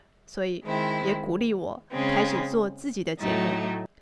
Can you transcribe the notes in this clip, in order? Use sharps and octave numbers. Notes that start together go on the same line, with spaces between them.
D#3 G#3 C4 E4
C#3 G#3 C4
A2 F#3 A3 D#4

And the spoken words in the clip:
所以也鼓励我开始做自己的节目。